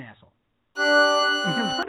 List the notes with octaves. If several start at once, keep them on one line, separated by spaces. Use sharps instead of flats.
D4 G4 F#6
C4